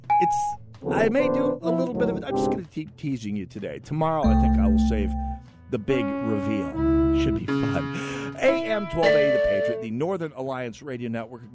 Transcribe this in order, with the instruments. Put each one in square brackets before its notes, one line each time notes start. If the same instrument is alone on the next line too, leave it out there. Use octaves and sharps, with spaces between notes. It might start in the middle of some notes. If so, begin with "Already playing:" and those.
[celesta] G#5
[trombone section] D#2 C#3 F3 B3 C4 A4
A#1 D#3 B3 D4 B4 C5
F3 E4
A1 D2 A2 D#3 F#3
C#2 G#2 B2 C4 D4 G4
[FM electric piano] C2 A3 G5
[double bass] C#4
C#2 E4
[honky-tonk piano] C#3
E4
[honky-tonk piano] A3 B6 [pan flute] D5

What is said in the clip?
it's I may do a little bit of it. I'm just going to keep teasing you today. Tomorrow, I think I will save the big reveal. Should be fun. AM 12A The Patriot, the Northern Alliance Radio Network.